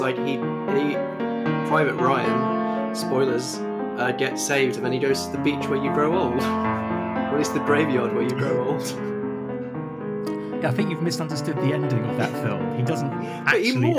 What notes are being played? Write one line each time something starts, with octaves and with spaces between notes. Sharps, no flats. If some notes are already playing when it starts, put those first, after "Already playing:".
Already playing: F#3
A#3
D#3
G3
C#4
A#3
D#3
C#4
F3
A3
F4
C#4
F3
D#4
G#3
C4
G4
D#4
G#3
F3
F2
C#3
A3
F3
F2
A3
A2
F3
C4
A3
A2
G#3
C3
E3
C3
G#3
C3
B3
D#3
G#3
D#4
B3
D#3
B3
D3
F#3
D3
B3
D3
A#3
A#2
F3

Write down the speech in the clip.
like he he Private Ryan, spoilers, uh, gets saved, and then he goes to the beach where you grow old, or at least the graveyard where you grow old. Yeah, I think you've misunderstood the ending of that film. He doesn't actually